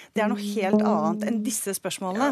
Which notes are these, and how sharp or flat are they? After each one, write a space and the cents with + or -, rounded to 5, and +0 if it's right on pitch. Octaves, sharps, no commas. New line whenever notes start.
G#3 -25
G#3 +35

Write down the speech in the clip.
Det er noe helt annet enn disse spørsmålene.